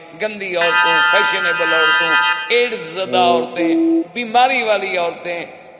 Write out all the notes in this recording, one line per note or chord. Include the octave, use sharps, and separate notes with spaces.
A5 B5 D#6 F6 G6
B2
E4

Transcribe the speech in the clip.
گندی عورتوں فیشنیبل عورتوں ایڈز زدہ عورتیں، بیماری والی عورتیں،